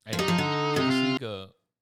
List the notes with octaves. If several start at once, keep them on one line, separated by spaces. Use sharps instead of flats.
F3
G3 D#4
F3
D3
C3 D#4
F4